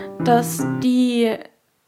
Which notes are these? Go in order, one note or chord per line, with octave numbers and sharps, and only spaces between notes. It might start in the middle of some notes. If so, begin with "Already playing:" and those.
Already playing: G3
E3
C3